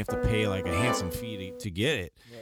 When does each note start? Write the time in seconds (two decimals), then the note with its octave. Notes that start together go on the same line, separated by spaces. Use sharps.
0.08 B3
0.64 G#3 B3 C4 E4 A4 D5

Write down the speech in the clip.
have to pay like a handsome fee to, to get it.